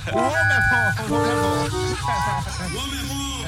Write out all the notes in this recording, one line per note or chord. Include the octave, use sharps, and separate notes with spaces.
E4 F4 E5 G5
G5 F#6 G#6
D4 A4 A#4
D#4 F#4
G#5 B5 C#6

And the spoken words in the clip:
o homem é bom, o homem é bom. O homem é bom.